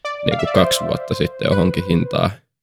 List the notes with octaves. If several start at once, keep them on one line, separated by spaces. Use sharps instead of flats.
D5
F5
E5
D5
C5
B4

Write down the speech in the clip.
niin kuin kaksi vuotta sitten johonkin hintaa